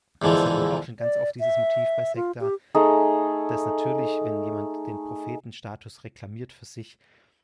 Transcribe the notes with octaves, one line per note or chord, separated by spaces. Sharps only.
E2 G#2 D3 E3 F3
D5
E5
F4
G4
A3 D#4 G#4